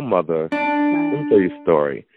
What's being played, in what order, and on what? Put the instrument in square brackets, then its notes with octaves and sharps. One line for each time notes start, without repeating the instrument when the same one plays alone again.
[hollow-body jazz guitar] D4